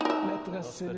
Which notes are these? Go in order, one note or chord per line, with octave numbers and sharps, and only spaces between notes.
D#4 A#4 E5